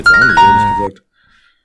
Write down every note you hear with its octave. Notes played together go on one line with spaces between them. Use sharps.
F6
A#6
F#6
G#6
A#5